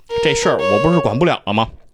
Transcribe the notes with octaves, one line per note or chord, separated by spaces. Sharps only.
A#4
C#5